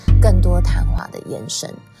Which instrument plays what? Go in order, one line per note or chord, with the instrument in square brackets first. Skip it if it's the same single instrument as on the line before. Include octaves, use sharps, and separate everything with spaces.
[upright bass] F#1